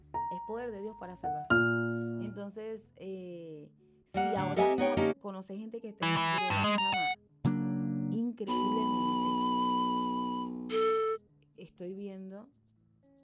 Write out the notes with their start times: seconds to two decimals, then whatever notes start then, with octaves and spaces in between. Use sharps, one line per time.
0.14 A#5
1.24 F#5
1.50 A#2 F6
4.14 G3 A#3 F#5
4.35 A2 D3
4.56 G4 A4 A#4 D#5 E5 G#5
4.78 B3 D#4 C#5 G5
4.97 D3 A#3 C#4 D#4 G4 A4
6.03 E3
6.17 E3
6.38 G#4
6.50 G2
6.64 G#3
6.78 A#5
6.94 F#5
7.45 C#3 F#3 A#3 D4
8.48 B1 B5
10.71 A4